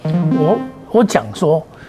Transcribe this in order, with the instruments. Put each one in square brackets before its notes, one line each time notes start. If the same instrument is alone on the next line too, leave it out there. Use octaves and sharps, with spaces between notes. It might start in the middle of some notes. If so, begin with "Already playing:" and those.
[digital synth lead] D#3
F3
D#3
C4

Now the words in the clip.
我我讲说，